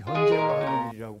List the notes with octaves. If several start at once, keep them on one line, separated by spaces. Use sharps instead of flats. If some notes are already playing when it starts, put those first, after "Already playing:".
F4
G#3 G#4
A#4
A#2
C#5
A#2
A#4